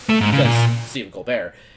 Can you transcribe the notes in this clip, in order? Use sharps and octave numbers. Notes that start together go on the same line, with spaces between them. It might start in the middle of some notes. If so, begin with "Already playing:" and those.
A3
G#2
C#3
A#2